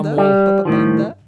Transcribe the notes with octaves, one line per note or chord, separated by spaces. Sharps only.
G3
A2 D#3 F3